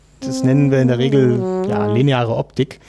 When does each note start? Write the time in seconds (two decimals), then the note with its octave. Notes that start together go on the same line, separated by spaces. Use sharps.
0.22 C4
0.81 A#3
1.10 G#3
1.39 F#3
1.68 G#3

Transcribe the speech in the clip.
das nennen wir in der Regel ja lineare Optik.